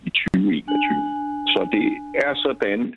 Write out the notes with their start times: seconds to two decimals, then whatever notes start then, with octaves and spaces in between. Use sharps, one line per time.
0.68 D4 G#5 F#6 F#7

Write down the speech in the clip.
i 2021. Så det er sådan,